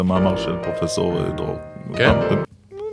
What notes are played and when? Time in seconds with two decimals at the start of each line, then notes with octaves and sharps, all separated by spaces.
0.15 A1 A2 F3 A#4 D5
0.63 C5 D#5
1.10 D#2 D#3
1.94 D#5
2.05 D2 C3 F3 A#4 D5
2.21 A4 C5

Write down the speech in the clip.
המאמר של פרופסור דרור. כן.